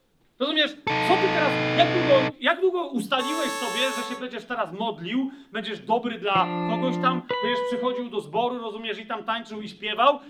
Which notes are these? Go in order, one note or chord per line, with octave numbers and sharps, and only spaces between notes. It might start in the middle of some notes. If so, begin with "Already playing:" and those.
D#4 A4
A4 C#5
F3 D4
B4 B5